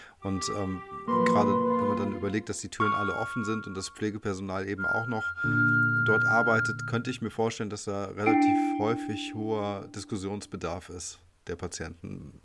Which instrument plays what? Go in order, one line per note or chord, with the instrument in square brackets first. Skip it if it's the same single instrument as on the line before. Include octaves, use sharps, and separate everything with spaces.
[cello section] G4 [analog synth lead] D6
[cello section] A#2 F3 F#3 [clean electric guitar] A#3 [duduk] B4 [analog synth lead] C6
[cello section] F4
[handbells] C#6 F6
[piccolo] F6
[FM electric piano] A#2 D3
[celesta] D4 E4 G5 C7 D7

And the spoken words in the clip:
Und ähm, gerade wenn man dann überlegt, dass die Türen alle offen sind und das Pflegepersonal eben auch noch dort arbeitet, könnte ich mir vorstellen, dass da relativ häufig hoher Diskussionsbedarf ist der Patienten.